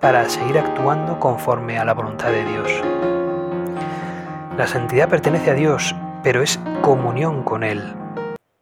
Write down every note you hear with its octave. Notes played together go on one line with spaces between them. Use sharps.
D#2 F4 G#4
D#3
G4
D#2 G#4
D#4 G4
D#3 D#4 G4
D#2
D#3
D#2
D#3
D#2
D#3 F4 G#4
F4 G#4
D#2
G#4 C5
D#3
C#4 F4
F2 C#4 F4
D#3
F2
D#3
F2
D#3
F2
D#3
F2
D#3 C4 D#4
F2
D#3
D#3
A#1
A#1
D#4
G#2 C#4 F4
D#3
A#1
A#1
G#2
D#3
A#4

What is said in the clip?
para seguir actuando conforme a la voluntad de Dios. La santidad pertenece a Dios, pero es comunión con Él.